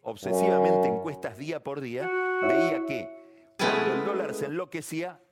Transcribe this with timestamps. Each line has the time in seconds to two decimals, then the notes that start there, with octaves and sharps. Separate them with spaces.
0.23 F#2
1.99 F#4
2.43 E4 C#5 E5
3.59 G#3 A3 B3 C#4 E4 G#4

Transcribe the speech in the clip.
obsesivamente encuestas día por día veía que cuando el dólar se enloquecía,